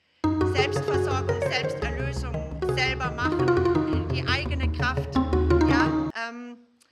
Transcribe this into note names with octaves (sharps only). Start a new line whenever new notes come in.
F#2 D#4
F#2 F#4
C#3 G#4
C#3 G#4
G#4
F#2 F#4
F#2 G#4
C#3 A#4
C#5
C#3 C5
D#3 C5
C#2 G#4
C3
C#2
D#3
C#2
F#4
C3 G#4
C#2
D#3
F2 D#4
F4
C3 F#4
F4
F2 F#4
F4
D#3 D#4
F2
C3
F2
D#2
D#2
C#3
C#3
D#2 C4
D#2 F#4
C#3 F4
D#4
C#3 C#4
D#4
D#3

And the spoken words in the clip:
Selbstversorgung, Selbsterlösung, selber machen, die eigene Kraft. Ja, ähm,